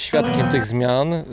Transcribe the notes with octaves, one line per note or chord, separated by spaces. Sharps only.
A#3
E2 B2 F#3 B3
C4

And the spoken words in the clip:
świadkiem tych zmian,